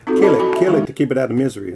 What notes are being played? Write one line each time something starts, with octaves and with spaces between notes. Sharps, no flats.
C4 D#4 F4 F#4 A4
E4 D5 D#5 A5 B5
E4 F#4 G#5 B5
E5
D#3 G#3 D#4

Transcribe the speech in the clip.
Kill it, kill it to keep it out of misery.